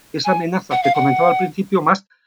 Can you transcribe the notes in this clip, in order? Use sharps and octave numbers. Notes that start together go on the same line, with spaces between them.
G#5
F#5
F5
F#5